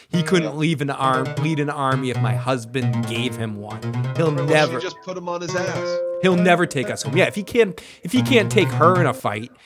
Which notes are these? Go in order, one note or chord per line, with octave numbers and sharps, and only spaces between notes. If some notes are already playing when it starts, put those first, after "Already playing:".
D#3
D#3
D#3
D3
C#3
C#3
B2
B2
A#2
A2
A#2
A#2
A2
A#2
B2
C3
C#3
D3
D3
E3
F#3
F3
E3
F3
G3
G#3
G#3
C#3
C3
A#2
A#2
A#2
B2
C3
B2
A#2
C3